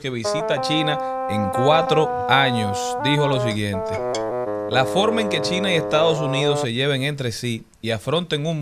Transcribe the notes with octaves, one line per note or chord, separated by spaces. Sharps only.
G#3
A3
C4
C4
C4
C4
B3
D4
D4
G#3
A3
B2
A2
B2
G#2
G#2
A2
C3
D3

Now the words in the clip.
que visita China en cuatro años. Dijo lo siguiente. La forma en que China y Estados Unidos se lleven entre sí y afronten un